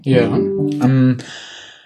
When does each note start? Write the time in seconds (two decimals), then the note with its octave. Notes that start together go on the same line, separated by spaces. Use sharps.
0.12 G2
0.35 G3
0.58 D3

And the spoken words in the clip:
Ja. Ähm,